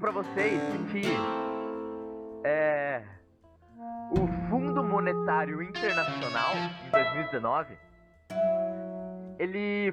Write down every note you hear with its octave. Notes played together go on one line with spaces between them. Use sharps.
C#3 B3
A2 F#3 G4 C5 A5
D3 F3 F#4 D5 F#5 G5
F3 G#3 D#4 G4 F5
A3 A#3 C4 E4
A#3
F3 E4
G#4
F4
E5
C#3
C#5
E4
F3
E5
F#3 E4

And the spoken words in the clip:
pra vocês que é, o Fundo Monetário Internacional, em 2019, ele